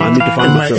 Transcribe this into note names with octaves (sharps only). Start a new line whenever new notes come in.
E3
E3 F5
C4 F#5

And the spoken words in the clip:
To, I need to find and myself.